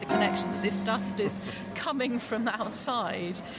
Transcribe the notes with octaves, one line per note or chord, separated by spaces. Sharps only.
F#2 G3 F4 F#5 A#5 G#6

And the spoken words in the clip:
the connection that this dust is coming from outside,